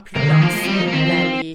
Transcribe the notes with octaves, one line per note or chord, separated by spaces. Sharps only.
C3 A#3
D3
D#3 G#3
F3 A#3
F3 G#3
G3 C4
D#4
F3
A#3
D#3 C4
F3
F3